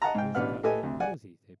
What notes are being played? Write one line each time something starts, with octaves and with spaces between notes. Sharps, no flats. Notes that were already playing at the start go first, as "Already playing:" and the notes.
D#5 F#5 A5 A#5
G#2 G5
A1 B2 D4 B4 F#5 F6
A3 G4 A4 B4 D#5 G#5
D2 C3
D5 F#5 G#5